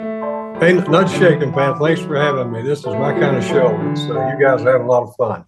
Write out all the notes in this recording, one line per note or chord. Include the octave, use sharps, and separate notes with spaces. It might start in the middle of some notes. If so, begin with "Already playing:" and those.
Already playing: A3
D5 A5 C6
G3 G4
F#3 D5 A5 C6
C3
D3
E3 A4
C5 F#5 B5 D6
F#3 A4
C5 F#5 B5 D6
E4
G4 B4 E5 A5
A3
G3
F#3 E4
E3 G4 B4 E5 A5
D3 D4
G4 C5 E5 G5
D4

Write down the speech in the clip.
Hey, not shaking, Pat. Thanks for having me. This is my kind of show. It's uh, you guys are having a lot of fun.